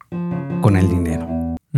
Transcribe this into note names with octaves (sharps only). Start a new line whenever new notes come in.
F3
C#3
F3
F3
A3
E2
E2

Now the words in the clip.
con el dinero.